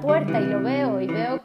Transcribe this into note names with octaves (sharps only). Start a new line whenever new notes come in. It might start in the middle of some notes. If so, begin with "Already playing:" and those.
Already playing: D3
G3
C3 E3
E3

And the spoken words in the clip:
puerta y lo veo y veo